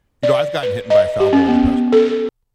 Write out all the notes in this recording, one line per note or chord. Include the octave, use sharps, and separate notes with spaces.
D5
B4
D#5
G4
C#4
B3
A4